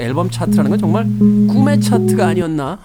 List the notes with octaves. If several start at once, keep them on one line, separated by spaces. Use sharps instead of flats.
A#2
G#3
A#2
G#3
A#2
F#4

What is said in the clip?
앨범 차트라는 건 정말 꿈의 차트가 아니었나